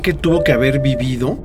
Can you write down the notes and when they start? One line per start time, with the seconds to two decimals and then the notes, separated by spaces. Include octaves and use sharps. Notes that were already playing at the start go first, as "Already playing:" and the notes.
0.27 B4
0.37 D5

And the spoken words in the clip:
que tuvo que haber vivido,